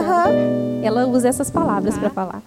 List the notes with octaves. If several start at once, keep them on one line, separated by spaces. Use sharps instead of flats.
B2 G#3 B3 D#4 F#4 D5
C#3 F#3 A3 D4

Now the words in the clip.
dela. Ela usa essas palavras para falar.